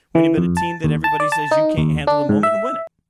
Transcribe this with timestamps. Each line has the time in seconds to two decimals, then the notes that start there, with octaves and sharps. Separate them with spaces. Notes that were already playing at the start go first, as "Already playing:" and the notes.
0.15 E3
0.38 F2
0.57 A5
0.84 D#2
1.04 A5
1.20 D5
1.32 A5
1.51 D#4
1.78 D#2
2.07 D4
2.29 G#2
2.43 E5